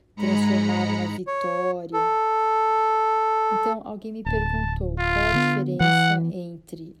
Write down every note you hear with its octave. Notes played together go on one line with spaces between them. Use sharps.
G#2 G#3 A#5 B5 C#7
C#5
A4
D1 A5
F4
D3 B3
E3 F#5